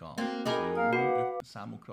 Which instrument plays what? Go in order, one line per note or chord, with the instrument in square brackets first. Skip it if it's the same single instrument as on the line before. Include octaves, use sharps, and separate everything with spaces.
[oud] A#3 C4 [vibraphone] F#4 G5
[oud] D#4 G#4 A#4 [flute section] B5 D6
[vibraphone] A#3 D#6 [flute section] F5 A#5 F6
[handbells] F#4 [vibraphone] B4 F5 D6 [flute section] F#5